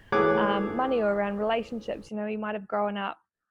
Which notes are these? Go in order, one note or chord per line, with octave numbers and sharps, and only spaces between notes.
E3 A3 G#4 C#5 D6 F#6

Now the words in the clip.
um, money or around relationships you know we might have grown up